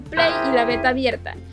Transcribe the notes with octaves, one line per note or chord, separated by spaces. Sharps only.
E4 G4 G#4 A#4 C5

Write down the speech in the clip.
play y la beta abierta.